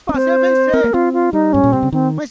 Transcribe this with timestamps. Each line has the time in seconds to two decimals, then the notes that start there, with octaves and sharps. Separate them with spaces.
0.09 C#4
0.14 C4 C5
0.74 C4 A#4
0.84 A#3
0.94 C4 F4
1.13 F4
1.33 G3 D#4
1.53 G#2 C#4
1.64 A#2
1.72 C3 C4
1.83 C#3
1.92 D#3 C4